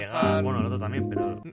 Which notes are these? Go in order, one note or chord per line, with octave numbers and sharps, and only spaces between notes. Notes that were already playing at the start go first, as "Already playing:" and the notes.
G2 G4
G2
G#2 F4
F4